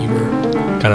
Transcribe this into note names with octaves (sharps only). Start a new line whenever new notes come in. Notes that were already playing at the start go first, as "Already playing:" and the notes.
Already playing: D2
C3 A3
D#3 C4
A#3
D2 A3
G3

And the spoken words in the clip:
you were kind